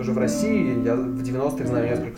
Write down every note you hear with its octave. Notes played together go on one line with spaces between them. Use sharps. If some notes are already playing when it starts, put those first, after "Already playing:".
Already playing: A3
D4
C4
D#4
D4
F#4
D#4
F#4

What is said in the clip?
уже в России я в 90-х знаю несколько